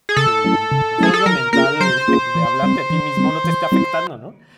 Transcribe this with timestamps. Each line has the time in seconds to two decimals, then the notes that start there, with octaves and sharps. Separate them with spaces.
0.09 G#4
0.16 C#3 A4
0.44 F#3 A3 C#4 E4
0.71 C#3
0.98 F#3 A3 C#4 E4 G#4
1.14 A4
1.26 F#3 A#4
1.53 A#3 C#4 F4 G#4 A#4
1.80 F#3 C5
2.08 A#3 C#4 F4 G#4
2.35 E3
2.63 G3 C4
2.90 E3
3.17 G3 C4
3.44 E3
3.72 G3 C4 E4